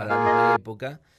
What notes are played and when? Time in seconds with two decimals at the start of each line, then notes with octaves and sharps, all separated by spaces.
0.09 A#3 F4 G#4 F5
0.26 D#5